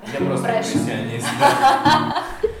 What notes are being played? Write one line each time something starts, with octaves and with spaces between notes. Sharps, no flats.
C#3 F#3
A#2 D#3
A#2 D#3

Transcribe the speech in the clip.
Я просто импрессионист, да.